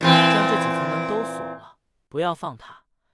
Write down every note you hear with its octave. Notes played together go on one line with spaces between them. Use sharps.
A#2 E3 C4